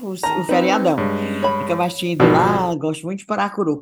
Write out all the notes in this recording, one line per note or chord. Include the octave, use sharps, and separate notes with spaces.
D#3 A5 A#5
C4 D#4 B4
G2 G#3 C#5
C#5 B5
G#1 B2 F3 D4 G#4 A4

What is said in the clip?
O, o feriadão. Nunca mais tinha ido lá, gosto muito de Paracuru.